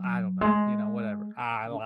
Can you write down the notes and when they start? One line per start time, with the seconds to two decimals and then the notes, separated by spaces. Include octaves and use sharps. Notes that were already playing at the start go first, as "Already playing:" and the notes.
Already playing: F#3
0.41 G#3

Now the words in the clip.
I don't know. You know, whatever. I